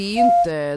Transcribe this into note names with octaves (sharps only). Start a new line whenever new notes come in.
F5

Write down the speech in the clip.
är ju inte